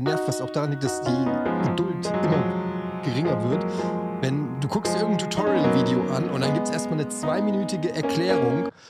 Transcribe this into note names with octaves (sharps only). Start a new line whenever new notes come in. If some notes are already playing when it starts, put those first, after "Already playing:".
D#4 F#4
D#4 F#4
C#4 F4
B3 D#4
F3 G#3
F#3
F3
G#3
F#3
F3
F#3
F3 G#3
F#3 A#3
F3 G#3
F3 G#3
D#4
C#4
B3
F#3 A#3
G#3 B3
B3 D#4
A#3 C#4
A#3 C#4
A#3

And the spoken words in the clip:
nervt, was auch daran liegt, dass die Geduld immer geringer wird. Wenn du guckst dir irgendein Tutorial-Video an und dann gibt's erstmal eine zweiminütige Erklärung